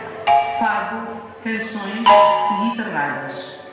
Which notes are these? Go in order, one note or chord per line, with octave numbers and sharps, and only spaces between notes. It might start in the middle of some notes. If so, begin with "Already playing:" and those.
F5 G#5
D#5 G#5 A#5 B5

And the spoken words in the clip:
Fado, canções e guitarradas.